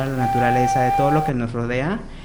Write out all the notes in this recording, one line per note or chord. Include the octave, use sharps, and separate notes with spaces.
G5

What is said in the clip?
a la naturaleza, de todo lo que nos rodea,